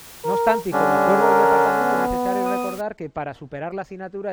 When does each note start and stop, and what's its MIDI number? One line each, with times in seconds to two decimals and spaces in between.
0.25 0.57 70
0.72 2.05 50
0.72 1.18 55
0.72 2.05 61
0.72 2.05 62
1.21 1.66 70
1.80 2.78 59
2.46 2.73 87